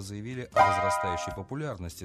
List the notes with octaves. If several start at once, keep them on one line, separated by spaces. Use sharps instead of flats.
D#5 F5 G5 B5